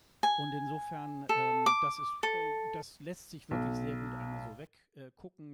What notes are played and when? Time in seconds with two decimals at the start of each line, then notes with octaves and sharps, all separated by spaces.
0.23 G#5
1.29 A4
1.66 D6
2.23 A4
3.51 B1